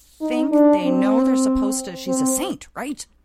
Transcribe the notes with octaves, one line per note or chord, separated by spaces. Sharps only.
D#4
D4
C4
C4